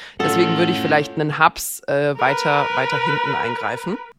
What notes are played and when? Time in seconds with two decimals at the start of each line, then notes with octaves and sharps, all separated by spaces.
0.20 A2 C#4 F4 G#4 A4 F#5
2.17 A#4 B4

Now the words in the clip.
Deswegen würde ich vielleicht einen Hubs äh, weiter, weiter hinten eingreifen.